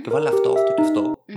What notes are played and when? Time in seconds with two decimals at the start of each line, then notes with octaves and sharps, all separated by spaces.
0.11 A#4
0.33 G4
0.56 E5
0.78 D#4